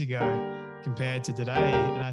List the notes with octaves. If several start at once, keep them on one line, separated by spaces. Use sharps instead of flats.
D3 G3 A#3 G4 A#4
C#3 G3 A#3 G4 A#4
G4 A#4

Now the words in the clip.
ago compared to today. And I